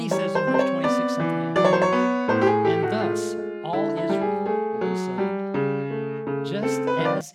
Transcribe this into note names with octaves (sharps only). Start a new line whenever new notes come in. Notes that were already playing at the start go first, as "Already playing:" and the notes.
Already playing: E3
G3 C#5
C5
C4
C5
C#5
B3 D5
E3
F#3 D5
C#5
C5
C#5
B3
A2 C5
G4
G#4
A3 G4
F#4
G#3 F4
G#3
D3 E4
E4
G3
G#4
A3 G#4
F#3
G3
C#3
A3
C#3
C4 A4
B4
D#3
D5